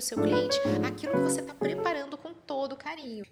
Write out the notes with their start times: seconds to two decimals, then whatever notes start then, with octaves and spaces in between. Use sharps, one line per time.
0.16 G#2 F3 A3 D4 A4
0.32 B4
0.49 C#5
0.65 G#2 F3 A3 D4
1.06 C#5
1.13 C#3 F#3 C#4 B4
1.61 C#3 F#3 C#4 G#4
1.78 A4